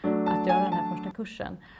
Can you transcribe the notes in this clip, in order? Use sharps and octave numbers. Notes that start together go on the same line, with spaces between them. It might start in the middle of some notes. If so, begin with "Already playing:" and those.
F#3 A3 D4
A5
G#5
A5